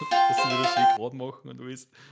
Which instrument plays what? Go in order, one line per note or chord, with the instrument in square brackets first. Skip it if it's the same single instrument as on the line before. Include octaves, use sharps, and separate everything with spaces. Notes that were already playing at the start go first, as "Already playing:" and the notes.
Already playing: [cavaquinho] C5
F4 G5
C5 F5
E5
F4 F5
G5